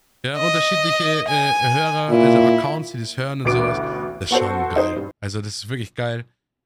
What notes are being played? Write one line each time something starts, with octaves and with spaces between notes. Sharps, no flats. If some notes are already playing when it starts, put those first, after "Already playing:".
D#5
G#5
A#2 E4
A1 D2 B2 B3 D6 D7
B3 F#4 A4 C5
D#4 C5
G2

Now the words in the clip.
ja, unterschiedliche äh, Hörer, also Accounts, die das hören und sowas. Das ist schon geil. Also, das ist wirklich geil.